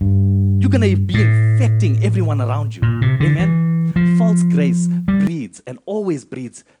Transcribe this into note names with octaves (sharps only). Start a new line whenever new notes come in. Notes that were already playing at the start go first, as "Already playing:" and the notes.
G2
A2
A#2
C3
D3
E3
F3
G3